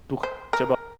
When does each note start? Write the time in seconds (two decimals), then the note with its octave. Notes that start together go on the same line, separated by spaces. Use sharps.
0.23 C5
0.53 A#4